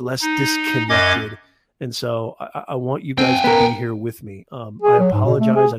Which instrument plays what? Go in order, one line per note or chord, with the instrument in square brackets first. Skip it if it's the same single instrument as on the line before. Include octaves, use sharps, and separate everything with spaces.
[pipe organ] D#4
F#2 C#4 D#5 D6 G#6
[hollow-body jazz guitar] C4 [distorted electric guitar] G5 G#5
[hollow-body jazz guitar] B3 A#4
[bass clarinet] G#4
F#3
G#2
B2
A3
G#4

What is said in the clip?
less disconnected. And so I, I, want you guys to be here with me. Um, I apologize. I